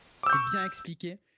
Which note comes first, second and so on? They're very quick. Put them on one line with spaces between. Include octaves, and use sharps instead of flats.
D6 E6 G6 C#6